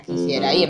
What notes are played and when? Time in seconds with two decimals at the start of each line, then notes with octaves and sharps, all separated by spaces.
0.08 F2
0.35 G2